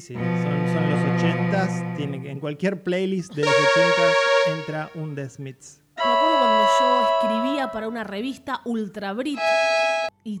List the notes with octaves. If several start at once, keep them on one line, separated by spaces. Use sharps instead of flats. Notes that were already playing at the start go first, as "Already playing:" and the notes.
B2 F3
A#4 C#5
C#5 E5 B5
E5 G#5